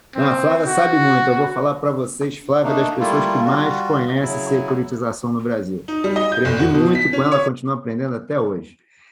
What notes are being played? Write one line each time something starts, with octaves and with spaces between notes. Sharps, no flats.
C4
F#4
A3 A#3 D4 D#4
G3 A3 A#3 E4 F4
G3 F4 F#4
C#3 F#3 E4
D#4
G3
D#5
G6
F1
F#4
B2
B6
C#4
C#5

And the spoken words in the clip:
Não, a Flávia sabe muito. Eu vou falar para vocês, Flávia, das pessoas que mais conhecem securitização no Brasil. Aprendi muito com ela, continuo aprendendo até hoje.